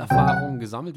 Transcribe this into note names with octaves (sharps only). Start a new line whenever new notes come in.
D2 C3 F#3 G5
F#5